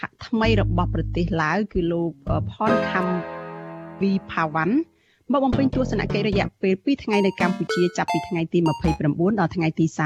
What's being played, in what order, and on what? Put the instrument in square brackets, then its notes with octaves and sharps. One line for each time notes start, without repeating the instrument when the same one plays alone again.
[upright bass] G#1 D#4
C#3
F2 G#2
[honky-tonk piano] E2 G#3 E4 C5 D#6 G6
[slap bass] A2 D3 G3
F1
D3 F#3
A#1 E3
[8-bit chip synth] A#5
G3 A#3
A4 F#6
F5 A5
A#5
C#2 G#5